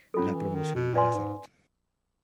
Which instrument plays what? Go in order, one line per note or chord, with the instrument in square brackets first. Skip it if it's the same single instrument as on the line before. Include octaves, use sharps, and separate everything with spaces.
[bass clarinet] F#3 [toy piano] C#4 F4 A4
[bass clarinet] E3
D#3
B2
[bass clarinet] A#2 [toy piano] B4 D5 F5 G#5 C6
[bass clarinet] G#2